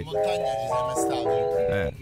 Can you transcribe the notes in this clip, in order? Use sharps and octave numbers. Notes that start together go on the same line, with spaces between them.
G#4 C5 D#5 G5
C#5 E5 G5
A#4 D#5 F#5 A5 C#6
E4 G4 A#4 D5 F#5
G#4 B4 E5 G5 B5
B4 D5 F#5